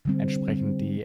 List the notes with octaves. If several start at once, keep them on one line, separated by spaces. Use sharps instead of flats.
D3 G3 C4
D3 G3 C4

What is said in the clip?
entsprechend die